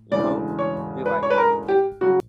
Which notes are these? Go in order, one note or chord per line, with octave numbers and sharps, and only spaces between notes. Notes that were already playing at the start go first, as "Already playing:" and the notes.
E1 D2 C#3 E3 D5
C#5
B4
C#5
B4
A#4
G4
C#3 F#3 F#4